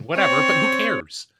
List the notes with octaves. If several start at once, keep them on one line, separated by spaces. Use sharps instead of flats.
C4 C#5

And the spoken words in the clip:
whatever. But who cares?